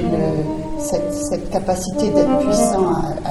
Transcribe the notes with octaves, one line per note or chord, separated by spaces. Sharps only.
A#3
G#3
G3
D#4
D#4
D4
D4
D4
C4
G#3
A#3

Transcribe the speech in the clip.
le- cette, cette capacité d'être puissant à,